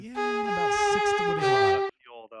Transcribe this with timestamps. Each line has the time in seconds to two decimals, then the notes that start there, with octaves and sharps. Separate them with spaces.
0.16 G#4
0.48 G#4
1.40 G4